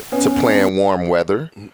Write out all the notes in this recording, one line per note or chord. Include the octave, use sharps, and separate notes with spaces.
B3 C#4
C4 D4